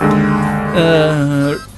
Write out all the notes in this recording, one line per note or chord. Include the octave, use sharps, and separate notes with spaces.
D#2 D3 G#3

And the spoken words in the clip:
うーん